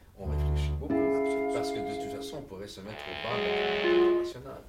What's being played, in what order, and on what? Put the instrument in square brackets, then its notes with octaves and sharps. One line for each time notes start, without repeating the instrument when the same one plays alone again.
[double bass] D2
[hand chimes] C#4 G#4 [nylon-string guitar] E4 [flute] F5
[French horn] D2
[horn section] F#3 G#3
[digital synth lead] F4